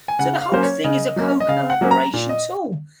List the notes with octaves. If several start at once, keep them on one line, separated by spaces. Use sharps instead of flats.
G#5
C#3 F#5
F5
F#3 A#3 C#4 C5
C#5
C#3 D#5
F#3 A#3 C#4
D#5
C#3 F5
F#5
F#3 A#3 C#4
A#5
A#2
D#5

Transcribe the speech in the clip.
So the whole thing is a co-collaboration tool.